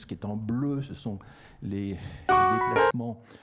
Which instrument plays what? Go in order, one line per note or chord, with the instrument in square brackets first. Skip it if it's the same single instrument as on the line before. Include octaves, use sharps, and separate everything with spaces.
[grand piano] F#4 C#6 [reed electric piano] F#5 D6
[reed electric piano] B5
[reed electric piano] A4 G#5 [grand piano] A#4 C5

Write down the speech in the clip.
Ce qui est en bleu, ce sont les déplacements